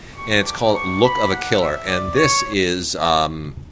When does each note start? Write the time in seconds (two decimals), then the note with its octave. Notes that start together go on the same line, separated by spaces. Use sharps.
0.11 A#3 D4 G4 C#6
0.41 D6
0.70 C#6
0.99 B5
1.28 F#5
1.56 E5
1.85 D5
2.14 C#5